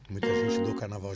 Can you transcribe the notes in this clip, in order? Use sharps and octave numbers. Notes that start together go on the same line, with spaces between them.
A#3 F#4
C#4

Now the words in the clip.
Muita gente do carnaval